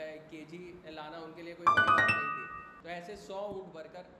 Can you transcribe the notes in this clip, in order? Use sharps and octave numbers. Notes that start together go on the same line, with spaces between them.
D6
F#6
D#6
A#6
E7